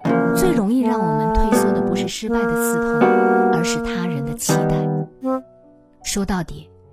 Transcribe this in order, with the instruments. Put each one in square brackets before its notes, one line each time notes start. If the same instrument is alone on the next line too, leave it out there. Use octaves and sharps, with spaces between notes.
[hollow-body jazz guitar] E2 C#3 F3 [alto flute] A#3
[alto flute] A3
[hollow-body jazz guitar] A#2 G3 B3
[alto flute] A#3
[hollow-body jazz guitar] G3 B3 D4 F#4
D#2 D#3 G3 B3
[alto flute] C4